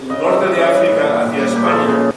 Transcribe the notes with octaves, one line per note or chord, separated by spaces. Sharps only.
C#3 D#5
G3 E5
E3 D#5
C#3 C#5
G3 B4
A#2
G3
A#2
G3
A#2 G4
G#4
F3 A4
C#3 G#4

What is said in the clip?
norte de África hacia España